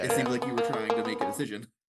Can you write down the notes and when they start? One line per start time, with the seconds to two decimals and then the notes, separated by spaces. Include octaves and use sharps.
0.10 A#3
0.26 B3
0.42 B3
0.58 A#3
0.73 A3
0.90 A#3
1.05 B3
1.21 C#4